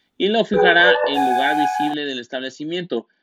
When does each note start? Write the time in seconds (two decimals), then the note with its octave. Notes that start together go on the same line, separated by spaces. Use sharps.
0.54 G#4 B4 G5
0.79 B4 D5 A5
1.16 F#5 G#5